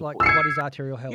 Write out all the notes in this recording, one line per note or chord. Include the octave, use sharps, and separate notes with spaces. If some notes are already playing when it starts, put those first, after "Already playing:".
E6 G#6 C7 C#7